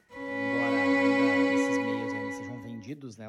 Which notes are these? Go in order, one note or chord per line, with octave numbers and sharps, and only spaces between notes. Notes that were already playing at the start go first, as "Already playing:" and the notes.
C#4 B4